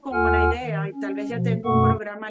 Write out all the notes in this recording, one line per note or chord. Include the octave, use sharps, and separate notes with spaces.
D#2 F4 A4 F#5 G#5 F6
D#3
C#4
B2 F3
F#2 B2 A3 A4 F#5 C#6